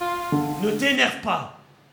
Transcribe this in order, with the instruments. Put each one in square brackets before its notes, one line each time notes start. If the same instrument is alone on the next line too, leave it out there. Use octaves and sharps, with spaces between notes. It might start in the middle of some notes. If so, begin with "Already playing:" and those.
Already playing: [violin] F4
[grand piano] D3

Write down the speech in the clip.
Ne t'énerve pas.